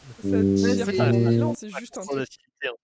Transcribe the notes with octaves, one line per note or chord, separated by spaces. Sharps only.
G2
A#2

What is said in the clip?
Ça digère c'est- pas mille ans, c'est ça juste un, hein.